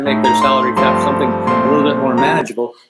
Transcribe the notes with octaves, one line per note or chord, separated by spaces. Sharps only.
A2 A3 D#4
A#5
C6
G2 F3 A3 C4 C6
A#2 F3 A3 C4 C6
C3 F3 A#3 D4 A#5